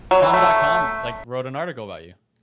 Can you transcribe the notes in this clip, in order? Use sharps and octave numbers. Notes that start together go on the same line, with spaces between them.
F#3
E3
A3